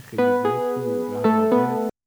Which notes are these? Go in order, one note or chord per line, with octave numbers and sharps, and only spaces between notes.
B3 B4
G#4
A3 A4
B3 B4